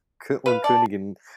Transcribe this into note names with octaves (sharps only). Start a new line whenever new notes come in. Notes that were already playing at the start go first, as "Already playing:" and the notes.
B4 F5
D5 A5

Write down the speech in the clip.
und Königin